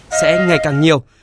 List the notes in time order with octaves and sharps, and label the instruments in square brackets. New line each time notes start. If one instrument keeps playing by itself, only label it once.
[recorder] D#5 [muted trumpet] F5